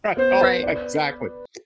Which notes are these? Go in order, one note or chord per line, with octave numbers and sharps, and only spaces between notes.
B3 C5
B4
D5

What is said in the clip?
right, oh, right. exactly.